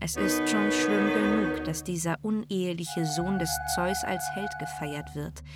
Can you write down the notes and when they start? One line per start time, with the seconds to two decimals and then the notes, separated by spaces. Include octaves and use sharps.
0.16 B2 D#3 B3 D#4 C#5
2.87 F5 F#5 G#5 F#6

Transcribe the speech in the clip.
Es ist schon schlimm genug, dass dieser uneheliche Sohn des Zeus als Held gefeiert wird.